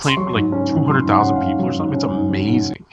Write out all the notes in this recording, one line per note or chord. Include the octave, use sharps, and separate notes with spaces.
C6
F#3 C#6
G#2
C#4
G#2
F#3 C6
G#2
F#5
C#4
F5
G#2
F#3
G#2
C#4
G#2
F#3
G#2